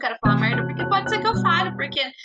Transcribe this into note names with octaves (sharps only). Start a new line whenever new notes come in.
C3 E3 A3 C4 G#6
F#6
F#6
F#6
B2 G3 B3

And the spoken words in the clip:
quero falar merda, porque pode ser que eu fale, porque